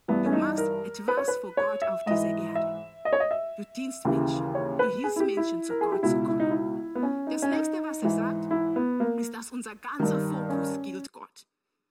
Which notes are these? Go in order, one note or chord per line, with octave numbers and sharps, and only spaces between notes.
G2 E3 B3
C#4
D#4
A#4
B4
C#5
B4
C#5
E5
G#2 E3 D#5
E5
D#5
C#5
D#5
E5
D#2 C#3 E3
C#5
B4
G#4
E4
G4
E4
A#4
G#4
G4
C#2 B2 E4
E4
D#4
E4
B3
C#4
D#4
C#4
D#4
G#2 E3
E4
B3
A#3
G2 D#3
C#4